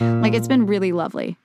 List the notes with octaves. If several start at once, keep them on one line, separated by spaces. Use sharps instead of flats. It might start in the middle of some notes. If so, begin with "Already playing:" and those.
Already playing: A#2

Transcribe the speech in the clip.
like it's been really lovely.